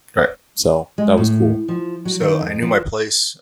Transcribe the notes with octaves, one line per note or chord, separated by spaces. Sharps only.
G#3
A2
F3
F#3
D#3
F2
F3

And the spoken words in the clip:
Right. So that was cool. So I knew my place.